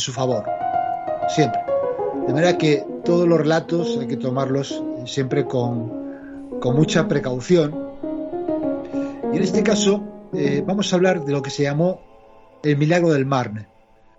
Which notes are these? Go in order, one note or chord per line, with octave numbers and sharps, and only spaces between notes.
F5
D#5
F5
F#5
F5
D#5
F5
F5
F5
C#5
B4
G#4
C#4
F4
D#4
F4
D#4
B3
A#3
B3
A#3
B3
C#4
D#4
F4
G#4
C#4
D#4
C#4
B3
A#3
G#3
C#4
D#4
F4
D#4
C#4
C#4
A#3
F#3
G#3
F#3
G#3
G#4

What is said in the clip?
su favor, siempre. De manera que todos los relatos hay que tomarlos eh, siempre con, con mucha precaución. Y en este caso eh, vamos a hablar de lo que se llamó el milagro del Marne.